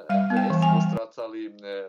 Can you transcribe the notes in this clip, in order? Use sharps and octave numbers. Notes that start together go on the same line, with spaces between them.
G3 F5
B3
G5
E3
G#5
G3